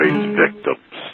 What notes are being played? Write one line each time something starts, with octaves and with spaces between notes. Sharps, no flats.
F#3
D3
G#3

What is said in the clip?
Age victims,